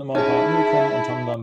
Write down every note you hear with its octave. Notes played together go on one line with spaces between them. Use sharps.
C#4 D#4 E4 G#4 A5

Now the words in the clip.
immer ein paar angekommen und haben dann